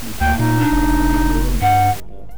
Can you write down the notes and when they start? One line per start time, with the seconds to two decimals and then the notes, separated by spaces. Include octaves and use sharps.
0.21 D2 A#3 G5
0.39 A#2 D#4
0.58 D4
0.72 F1
1.61 G2 F#5